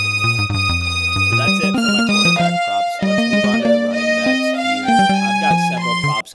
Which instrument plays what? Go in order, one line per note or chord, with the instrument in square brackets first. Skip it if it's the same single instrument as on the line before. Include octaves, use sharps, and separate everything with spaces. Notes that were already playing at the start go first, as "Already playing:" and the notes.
Already playing: [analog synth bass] G#2 [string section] D#6
[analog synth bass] A#2
G#2
G#2
[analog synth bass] G2 [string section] D#6
[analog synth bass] F2
[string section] D#6
[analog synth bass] G2
A#2
G3
G3
C4
[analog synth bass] A#3 [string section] F6
[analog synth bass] G#3
A#3
[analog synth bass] G#3 [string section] D#6
[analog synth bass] F3
[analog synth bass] F3 [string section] F5
[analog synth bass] G3 [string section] D#5
[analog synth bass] A#3
G#3
G#3
A#3
[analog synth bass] A#3 [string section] D5
[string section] D#5
[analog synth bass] C4
[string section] F5
[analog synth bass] A#3 [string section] G5
[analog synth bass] G3
G3
[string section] G#5
[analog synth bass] F3
[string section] C6
[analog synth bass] D3